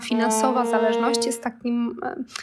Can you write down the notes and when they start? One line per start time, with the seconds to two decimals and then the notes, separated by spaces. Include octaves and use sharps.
0.10 A3
0.49 A#3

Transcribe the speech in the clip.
finansowa zależność jest takim e,